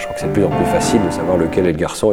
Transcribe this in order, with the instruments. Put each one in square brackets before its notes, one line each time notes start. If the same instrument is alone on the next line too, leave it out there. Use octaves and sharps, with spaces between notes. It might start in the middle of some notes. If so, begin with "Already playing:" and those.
Already playing: [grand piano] D5 F5
D2 D3 G3
C2 B2 A3 C4 F5 A5
F5 A5
E2 C3 E3 B3 D4